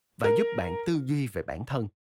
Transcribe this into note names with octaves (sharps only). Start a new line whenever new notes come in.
A#4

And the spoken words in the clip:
và giúp bạn tư duy về bản thân,